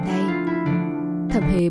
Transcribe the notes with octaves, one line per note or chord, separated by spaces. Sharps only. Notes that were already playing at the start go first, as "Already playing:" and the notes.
Already playing: D3 F3 A3 C4 D4
E4
F4
E4
D3 F3 A3 D4
C4
D3 D4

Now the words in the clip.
tay. Thẩm hề